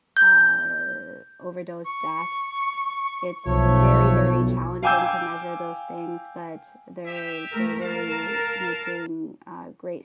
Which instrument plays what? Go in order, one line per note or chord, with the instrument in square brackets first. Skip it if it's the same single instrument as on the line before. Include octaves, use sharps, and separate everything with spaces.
[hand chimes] G6
[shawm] C#6
[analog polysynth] B1 [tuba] F3 [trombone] A3 [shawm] C#5
[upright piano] F5 G5 G#5 D6 E6 G6
[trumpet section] G4 E5
[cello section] A3 A#4
[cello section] A#4 [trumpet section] F5 A5